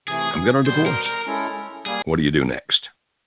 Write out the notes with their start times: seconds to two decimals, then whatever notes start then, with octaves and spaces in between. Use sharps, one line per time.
0.08 C3 E3 A3 G#4
0.66 B2 G3 B3 C5
0.86 A#4
1.06 A#4
1.26 G#3 C#4 E4 A4
1.85 G3 A#3 G#4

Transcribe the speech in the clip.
I'm going to divorce. What do you do next?